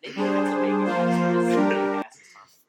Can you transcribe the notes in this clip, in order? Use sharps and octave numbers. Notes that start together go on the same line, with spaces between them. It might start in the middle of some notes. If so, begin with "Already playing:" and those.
G3 D4 G#4 C5
F3 A#3 F4 C5
G3 D4 G4 A#4